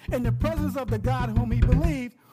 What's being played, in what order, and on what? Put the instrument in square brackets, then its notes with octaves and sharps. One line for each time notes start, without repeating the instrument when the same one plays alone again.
[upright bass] C3
A#2
A2
F#2
A2
A#2
C3
A2
A#2
C3
D#3
D#3